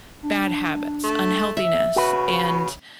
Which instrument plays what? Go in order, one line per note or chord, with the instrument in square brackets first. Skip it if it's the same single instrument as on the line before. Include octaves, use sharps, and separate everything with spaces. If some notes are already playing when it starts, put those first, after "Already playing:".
[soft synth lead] D4
[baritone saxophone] A3
[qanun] E5
[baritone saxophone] C#3 [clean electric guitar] F#4 B4 [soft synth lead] C#6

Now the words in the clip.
bad habits, unhealthiness, and